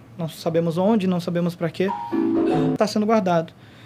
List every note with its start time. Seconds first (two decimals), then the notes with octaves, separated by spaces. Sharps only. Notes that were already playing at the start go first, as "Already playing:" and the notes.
1.88 G#5 A#5 B5
2.11 A3 B3 C#4 E4 F4 G4
2.35 E4 F#4 G#4 C#5 D#5 F5
2.51 D#3 E3 C4 A4 A#4 F#5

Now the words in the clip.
não sabemos onde, não sabemos para quê, está sendo guardado.